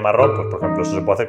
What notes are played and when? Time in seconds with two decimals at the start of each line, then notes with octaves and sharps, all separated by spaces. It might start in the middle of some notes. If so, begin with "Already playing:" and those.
0.19 G#2 G4 A4
0.61 E3 G3 C#4 D#4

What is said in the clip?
marrón, pues por ejemplo eso se puede hacer